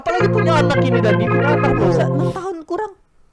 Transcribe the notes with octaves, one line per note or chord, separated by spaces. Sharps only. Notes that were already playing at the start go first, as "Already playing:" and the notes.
A#4
A#2 F3 G#4
G#4
A#4
A#2 F3 C5
A#4
C5
A#2 F3 G#4
A#4
G#4
C3 F3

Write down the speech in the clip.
Apalagi punya anak ini Dani, punya anak loh. bisa 6 tahun kurang.